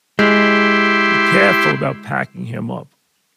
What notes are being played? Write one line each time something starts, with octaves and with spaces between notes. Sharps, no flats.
G#3 E4 G4 C6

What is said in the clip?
Be careful about packing him up